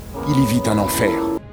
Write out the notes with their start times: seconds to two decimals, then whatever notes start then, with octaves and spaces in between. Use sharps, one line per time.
0.14 C#3 A#3 B3
0.34 B5
0.71 C#3 E4
1.06 A#2 A#3 A4